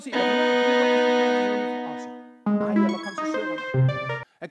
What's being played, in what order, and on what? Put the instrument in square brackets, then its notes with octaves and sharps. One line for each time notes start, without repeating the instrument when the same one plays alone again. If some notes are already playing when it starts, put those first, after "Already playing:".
[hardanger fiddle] B3 D#4
[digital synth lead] G#3
G#3
E4
C#6
G#6
D#4
C5
C5
C3
D5
A#4